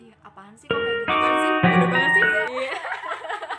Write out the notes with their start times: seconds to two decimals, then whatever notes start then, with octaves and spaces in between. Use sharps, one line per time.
0.71 A#4
1.08 D#4 F#4 D6
1.63 F3 F#3 F#4 G4 D5
1.95 A#5
2.22 A4 F#6